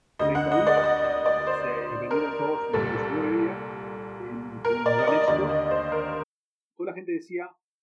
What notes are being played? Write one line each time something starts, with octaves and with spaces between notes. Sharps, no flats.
D2 D3 D#5
F#5
D#5
D5
D5
D#5
D#5
D5
C5
A#4
C2 A#2 A4
A#4
D5
D#5
D5
D#5
D#2 D3 D5
D#5
C5
A#4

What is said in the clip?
30 días, se vendieron todos en 19 días, fue un gran éxito. Toda la gente decía